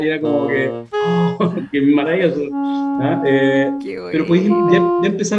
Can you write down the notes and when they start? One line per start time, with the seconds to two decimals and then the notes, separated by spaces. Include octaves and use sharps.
0.24 A#2
0.93 G#4
2.46 C#4
4.49 F4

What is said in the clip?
era como que, oh, qué maravilloso. ¿ah? Eh, pero podéis ya, empezar